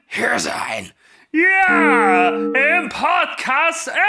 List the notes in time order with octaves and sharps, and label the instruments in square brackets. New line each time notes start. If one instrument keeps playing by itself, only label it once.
[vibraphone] G#3 D4 A#4 E6